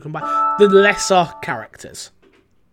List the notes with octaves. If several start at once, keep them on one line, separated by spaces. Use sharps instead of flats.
D4 E5 E6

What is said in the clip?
can buy the lesser characters.